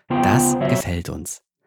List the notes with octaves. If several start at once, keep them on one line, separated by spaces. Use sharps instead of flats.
C#3 B3 F4 C5 G5
F#3 C#5 E5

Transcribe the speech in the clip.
Das gefällt uns.